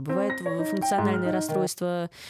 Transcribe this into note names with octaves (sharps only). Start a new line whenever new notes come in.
C4
A#6
C#5
D#4
G5
G#2
F6
D#4
D#3